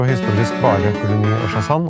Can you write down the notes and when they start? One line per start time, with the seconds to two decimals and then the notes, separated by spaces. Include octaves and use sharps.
0.08 F#3
0.23 A3
0.37 D4
0.51 F#3
0.66 C#3
0.80 G#3
0.94 D4
1.09 F#4
1.24 A2
1.38 E3
1.53 A3